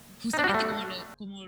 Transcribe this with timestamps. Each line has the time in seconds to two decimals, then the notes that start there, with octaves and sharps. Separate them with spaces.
0.33 D#4
0.39 D4
0.44 F#4
0.49 G3
0.54 A3